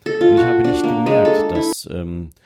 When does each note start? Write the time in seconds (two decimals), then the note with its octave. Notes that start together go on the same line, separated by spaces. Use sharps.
0.06 A4
0.21 F4
0.37 F#4
0.64 D4
0.84 A#3
1.06 G#3
1.25 A4
1.55 E4